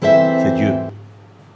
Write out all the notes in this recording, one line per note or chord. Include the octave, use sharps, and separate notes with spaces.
E3 C4 A4 C5 E5